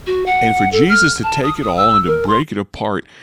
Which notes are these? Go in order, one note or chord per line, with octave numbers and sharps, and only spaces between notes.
F#4
F#5
A4
F6
A5
D#6
D#6
E6
A#4
C6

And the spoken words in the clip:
and for Jesus to take it all and to break it apart,